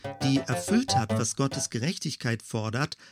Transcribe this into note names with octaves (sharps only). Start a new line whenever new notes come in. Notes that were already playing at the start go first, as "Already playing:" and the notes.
C#3
D2 D3
E2 E3
F2 F3
F#2 F#3
G2 G3
A2 A3
E2 E3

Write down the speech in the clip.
die erfüllt hat, was Gottes Gerechtigkeit fordert,